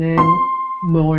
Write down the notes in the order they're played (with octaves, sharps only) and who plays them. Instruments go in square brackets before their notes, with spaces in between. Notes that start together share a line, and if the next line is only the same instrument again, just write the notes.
[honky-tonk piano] C6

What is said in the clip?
then more